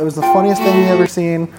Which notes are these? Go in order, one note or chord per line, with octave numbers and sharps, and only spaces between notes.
F4 G5
A3 F#4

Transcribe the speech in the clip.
It was the funniest thing he ever seen.